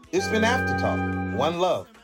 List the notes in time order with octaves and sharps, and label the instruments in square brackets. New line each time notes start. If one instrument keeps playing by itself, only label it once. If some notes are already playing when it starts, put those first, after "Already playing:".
[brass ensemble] F#2 [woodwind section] E3 G#4 G5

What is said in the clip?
It's been After Talk. One love.